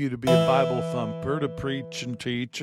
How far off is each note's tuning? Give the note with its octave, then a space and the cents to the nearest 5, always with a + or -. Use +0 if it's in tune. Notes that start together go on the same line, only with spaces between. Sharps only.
E3 +0 E4 -5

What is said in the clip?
you to be a Bible thumper to preach and teach